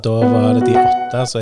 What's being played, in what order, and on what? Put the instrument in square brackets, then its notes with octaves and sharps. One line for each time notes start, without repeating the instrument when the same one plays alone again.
[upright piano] B3
F#4
F#5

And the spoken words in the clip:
da var det de åtte som